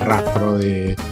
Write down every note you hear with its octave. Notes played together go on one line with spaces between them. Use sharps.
B3
C#3
G#3
D#4
E3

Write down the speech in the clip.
rastro de.